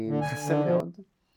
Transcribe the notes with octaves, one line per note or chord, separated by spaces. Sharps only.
D3
G#5
D3
F3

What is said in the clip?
חסר מאוד.